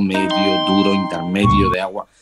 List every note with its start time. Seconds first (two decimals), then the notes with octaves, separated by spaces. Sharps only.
0.14 D#4
0.31 G5 C6
1.44 D2 A#2 C#6